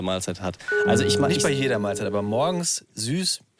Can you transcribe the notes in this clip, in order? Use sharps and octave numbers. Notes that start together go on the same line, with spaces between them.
G#4 F#6
G2